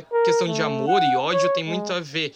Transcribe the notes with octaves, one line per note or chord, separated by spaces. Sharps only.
A#4
A3
F#5
C#5
G#3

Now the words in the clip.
questão de amor e ódio tem muito a ver.